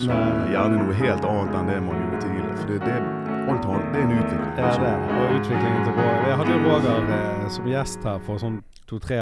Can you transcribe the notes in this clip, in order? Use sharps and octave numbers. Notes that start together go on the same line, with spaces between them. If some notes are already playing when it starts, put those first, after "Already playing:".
Already playing: B2
A3 C#4 E4 B4
B2
A3 C#4 E4 B4
F#2
C#3 G#3 D#4
F#2
C#3 G#3 D#4
G#2
F#3 A3
G#2
F#3 A3
D#3
A3 C#4 F#4
D#3
A3 C#4 F#4
E2
D#3 A3
E2
D#3 A3
C#2
C#3 G#3 D#4 F#4
C#2
C#3 G#3 D#4 F#4
G#2
F#3 C#4 G#4
G#2
F#3 C#4 G#4
G#2
E3 B3 D#4
G#2
E3 B3 D#4
F#3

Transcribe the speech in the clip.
Nei, nei, nei. Gjerne noe helt annet enn det man gjorde tidligere. For det, det, alt, det er en utvikling. Ja, det er det. Og utviklingen til Roger Vi hadde jo Roger eh, som gjest her for sånn to-tre